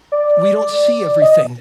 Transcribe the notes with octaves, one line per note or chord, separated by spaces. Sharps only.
D5
D#5